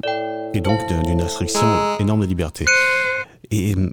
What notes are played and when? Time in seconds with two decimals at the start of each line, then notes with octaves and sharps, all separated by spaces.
0.03 A2 D5 G5
0.65 C5 F5 A5
1.55 G#3 G#4 A#5 E6
2.67 C5 F#6 C#7 D#7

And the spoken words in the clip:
et donc d'une restriction énorme de liberté. Et,